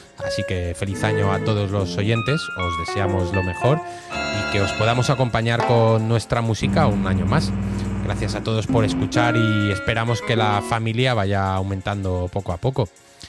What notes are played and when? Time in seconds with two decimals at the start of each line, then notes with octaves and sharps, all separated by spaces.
0.21 C#5
0.93 G#1 D#3 B3 A4
1.77 F2
2.15 D#6
2.28 F6
2.59 C#6
2.88 F#4
3.03 F3
3.34 A5
3.61 F4
4.09 D2 C#4 E4 F5 E6 F6
5.60 A3 C4
6.61 A#1 G2 G3
8.69 A1 D2 C4
9.14 C#4 D#4
10.07 B4
10.21 G#3
10.36 F#3 A#3 F#4
10.50 E4